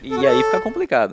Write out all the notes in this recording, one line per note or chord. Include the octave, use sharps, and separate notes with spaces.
A4
F#4
C#5
A4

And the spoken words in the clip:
E aí fica complicado.